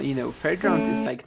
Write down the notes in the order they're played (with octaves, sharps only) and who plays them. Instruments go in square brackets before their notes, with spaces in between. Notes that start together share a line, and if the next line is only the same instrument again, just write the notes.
[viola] A3 [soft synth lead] C#4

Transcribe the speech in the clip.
you know third round is like